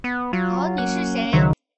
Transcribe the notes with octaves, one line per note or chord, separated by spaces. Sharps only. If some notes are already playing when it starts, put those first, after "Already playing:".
B3
F#3 F4
A#3 C#4 F#5
C#2 D#3 F#3 C5 C#5 E5